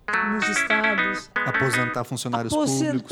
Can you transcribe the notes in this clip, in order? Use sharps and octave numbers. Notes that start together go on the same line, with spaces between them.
G#3
F#3 A3
D#4 F#4
C#4 E4
C#4 E4
C#4 E4
B3 D#4
G#3 B3
A3 C#4
B3 D#4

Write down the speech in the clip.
nos estados. Aposentar funcionários aposentar públicos.